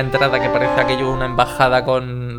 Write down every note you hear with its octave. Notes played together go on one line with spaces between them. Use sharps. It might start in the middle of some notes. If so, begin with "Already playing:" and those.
Already playing: G4
B5
D4
A#5
C4 G#5
F4
D4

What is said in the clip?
entrada que parece aquello una embajada con